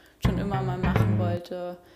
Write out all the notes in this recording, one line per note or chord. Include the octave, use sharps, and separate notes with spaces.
B1 F3
C3
C#2 F#3 G3
G#2 F#3 G#3